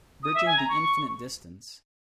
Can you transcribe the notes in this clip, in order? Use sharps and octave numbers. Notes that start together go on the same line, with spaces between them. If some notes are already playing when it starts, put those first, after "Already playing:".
D#6
E5
G#5
A#5
C#6